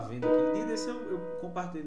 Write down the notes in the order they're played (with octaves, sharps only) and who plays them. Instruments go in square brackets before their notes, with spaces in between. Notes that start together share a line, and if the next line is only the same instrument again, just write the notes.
[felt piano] D#4 B4